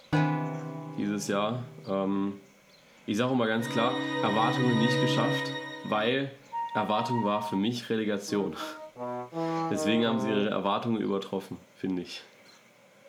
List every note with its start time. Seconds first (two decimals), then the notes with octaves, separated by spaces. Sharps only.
0.13 C3 D#3 E3 B3 D4 C5 D#5
3.61 C#3 D#4 B4 A#6
6.52 A#5
8.28 D#3
8.59 D#4
8.96 B2
9.33 E3
9.73 D#3
10.04 C3